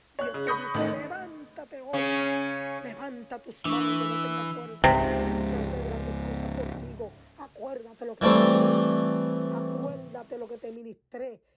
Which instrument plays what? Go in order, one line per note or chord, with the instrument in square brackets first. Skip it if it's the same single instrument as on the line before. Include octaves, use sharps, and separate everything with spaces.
[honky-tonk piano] C#5 F#6
C#3
B5 C#6 D#6 G6 A#6 C#7
A1 D#3 A3 D#5 F#7
[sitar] C#3 C#4
[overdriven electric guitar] E3 [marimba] D4 C#6 [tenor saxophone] E5
[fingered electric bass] C#2 G#2 [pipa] C3
[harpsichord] E3 G3 A3 C4 E4